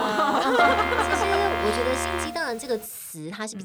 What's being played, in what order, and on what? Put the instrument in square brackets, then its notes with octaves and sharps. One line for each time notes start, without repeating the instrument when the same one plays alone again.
[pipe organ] D#2 F4 [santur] F5